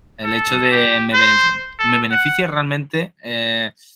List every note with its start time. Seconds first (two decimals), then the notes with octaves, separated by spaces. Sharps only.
0.24 A4
0.71 G4
1.13 C5
1.79 A4
2.11 F#5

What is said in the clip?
El hecho de me, me beneficia realmente eh,